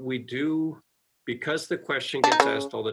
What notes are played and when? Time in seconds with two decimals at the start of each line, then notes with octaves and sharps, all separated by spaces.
2.24 D4
2.32 D#4
2.40 C#3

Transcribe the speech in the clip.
we do because the question gets asked all the